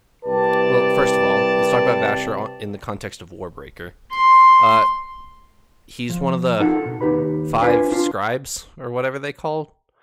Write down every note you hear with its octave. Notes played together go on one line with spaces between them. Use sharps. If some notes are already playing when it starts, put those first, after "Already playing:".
C2 C3 G4 B4 D5 A5
C6
F3
D#4 F4 A4 A#4 F#5
B2
D#2 D#4 G4 B4 B5
D4 F4 B4 C5 G#5
D4 F4